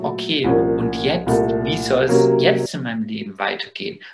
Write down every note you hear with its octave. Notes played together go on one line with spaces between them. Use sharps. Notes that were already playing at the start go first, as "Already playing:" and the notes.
Already playing: A#2 F#3 A3
C2 A#2 F3 A#3 C#4
C2 A#2 A3
C3 F#3 A#3 C#4